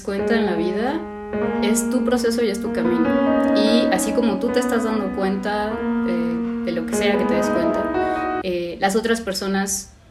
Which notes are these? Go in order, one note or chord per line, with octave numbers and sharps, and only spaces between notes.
G#3
G#3
A#3
A#3
B3
C#4
D#4
D#4
C#4
B3
A#3
G#3
B3
D#4
D#4
E4
D#4
F#4
D#5